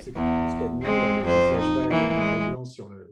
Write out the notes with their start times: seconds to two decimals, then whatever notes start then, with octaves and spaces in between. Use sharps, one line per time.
0.16 E2
0.83 G#3 C4
1.25 F2 C5
1.58 D#4
1.90 E3 A#3
2.18 G#3